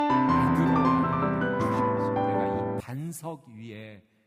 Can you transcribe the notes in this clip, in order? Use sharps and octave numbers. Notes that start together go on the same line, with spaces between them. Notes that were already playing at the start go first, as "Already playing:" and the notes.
Already playing: D4 A5
C3 B5
E2 C6
E2
C3 A5
D6
C3 C6
C3 E6
D6
G3 E6
B3 F#6
B5
A2 C6
A5
B3 B5
D4 A5
D4 G5
G3 A5
A2